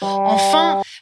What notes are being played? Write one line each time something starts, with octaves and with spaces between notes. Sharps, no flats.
G3